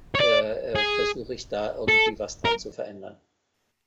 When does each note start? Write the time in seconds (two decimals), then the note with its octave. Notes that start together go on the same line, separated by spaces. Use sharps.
0.15 C#5
0.20 D5
0.76 G#4
1.88 A4
2.45 A#4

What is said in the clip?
äh, äh, versuche ich da irgendwie was dran zu verändern.